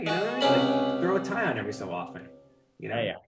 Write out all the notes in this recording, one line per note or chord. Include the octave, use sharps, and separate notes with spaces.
G#3 F#4
C#2 C3 G#3 C#4 B5